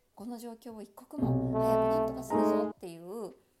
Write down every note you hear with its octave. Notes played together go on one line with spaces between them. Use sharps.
B1 C3
A3
G#3 A3 D#4 A#5